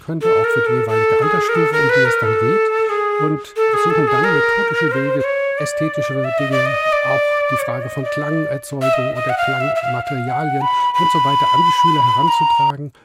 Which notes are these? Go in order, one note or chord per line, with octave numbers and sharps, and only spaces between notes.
A4
A#4
A4
A4
G#4
A#4
A4
A#4
B4
A#4
A4
G#4
A4
G#4
A4
G#4
A#4
C5
C5
C#5
D5
E5
D#5
D5
D#5
D5
C#5
D#5
D5
E5
D#5
D#5
F#5
F5
E5
E5
F5
F5
F#5
B5
B5
A#5